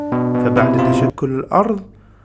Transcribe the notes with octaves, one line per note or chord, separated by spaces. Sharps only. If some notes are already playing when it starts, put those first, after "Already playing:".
Already playing: D4
B2
B2
C3 E4
C3 F4